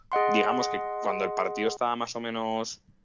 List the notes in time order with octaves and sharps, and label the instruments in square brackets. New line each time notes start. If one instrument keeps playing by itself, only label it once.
[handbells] G#4 D#5 F#5 C6